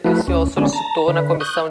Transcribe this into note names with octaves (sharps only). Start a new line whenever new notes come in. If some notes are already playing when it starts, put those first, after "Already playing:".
F3 A3 E4 F#4 B4
D2 C#4
D3 G#3 B3 C#4 D4
A5 A#5
D3 B4
C#6 D#6 F#6 G6